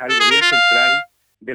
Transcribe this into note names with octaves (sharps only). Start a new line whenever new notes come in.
A4
G#4
A#4
F4
F5